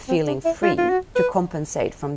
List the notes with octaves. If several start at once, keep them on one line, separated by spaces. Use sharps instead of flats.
C4
D4
E4
F4
F4
F#4
B4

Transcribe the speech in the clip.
feeling free to compensate from